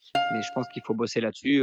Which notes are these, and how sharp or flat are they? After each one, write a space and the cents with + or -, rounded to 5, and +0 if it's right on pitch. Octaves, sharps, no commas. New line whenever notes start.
F5 +20